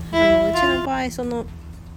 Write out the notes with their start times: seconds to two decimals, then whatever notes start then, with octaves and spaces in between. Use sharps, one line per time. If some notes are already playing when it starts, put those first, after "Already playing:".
0.13 E4
0.54 F4